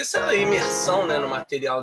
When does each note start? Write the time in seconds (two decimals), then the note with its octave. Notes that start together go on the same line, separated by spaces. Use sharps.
0.15 C#2 A#4 C#5
0.38 C#3 E3 G#4
0.51 A#4
0.61 C#2 G#4 C5
0.85 C#3 E3
1.09 C#2 E4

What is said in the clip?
essa imersão né, no material